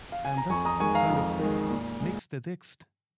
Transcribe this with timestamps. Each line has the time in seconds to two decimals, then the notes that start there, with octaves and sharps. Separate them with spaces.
0.12 F5
0.25 G#5
0.37 A#5
0.50 F2 G#5 C#6
0.65 A#5 D#6
0.80 D#3 G#3 G#5 C#6
0.95 F5 A#5
1.10 F2
1.39 D#3 G#3
1.69 A#2
2.00 G#3